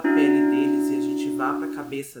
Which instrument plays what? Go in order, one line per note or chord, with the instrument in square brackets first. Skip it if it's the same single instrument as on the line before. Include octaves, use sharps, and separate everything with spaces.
[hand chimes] C#4 D4 E4 F#4